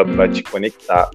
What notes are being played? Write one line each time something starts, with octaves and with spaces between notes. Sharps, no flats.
F#3 A#3 C4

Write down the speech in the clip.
É para te conectar.